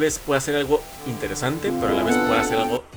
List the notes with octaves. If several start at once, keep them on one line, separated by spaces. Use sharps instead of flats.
D3
C4 F4
F2 G#3 E4 G#4 A4 D#5
B3 D4 A4 F#5
G5